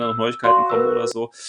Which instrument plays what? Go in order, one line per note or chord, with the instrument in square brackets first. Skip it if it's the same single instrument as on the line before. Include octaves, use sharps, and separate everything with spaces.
[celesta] E6
[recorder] F#4 [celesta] D5 F5 C6
[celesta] A#4 B4 E6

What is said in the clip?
da noch Neuigkeiten kommen oder so,